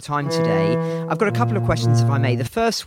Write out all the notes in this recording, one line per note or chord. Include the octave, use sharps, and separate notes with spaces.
E3
A#2
A#2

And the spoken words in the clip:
time today. I've got a couple of questions, if I may. The first